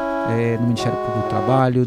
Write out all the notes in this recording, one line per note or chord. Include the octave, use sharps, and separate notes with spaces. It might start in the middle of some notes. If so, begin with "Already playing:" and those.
Already playing: C#4 E4
A2
G#3 F#4
A2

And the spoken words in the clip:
é, no Ministério Público do Trabalho,